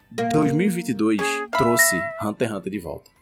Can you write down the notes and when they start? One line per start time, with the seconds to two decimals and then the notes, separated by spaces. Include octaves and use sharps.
0.18 A#3
1.19 C#4 G#4
1.53 E5 F5 B5
1.79 A#6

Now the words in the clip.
2022 trouxe Hunter x Hunter de volta.